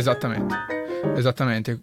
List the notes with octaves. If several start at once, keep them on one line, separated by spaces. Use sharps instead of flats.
G#4 G#6
C2 G2 A#2
A#5 D#6 F#6 G6 A6
D#4 B4 A#6 C#7
F4 C5
D3 E3 G3 G#3 D#4 C#5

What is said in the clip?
Esattamente. Esattamente.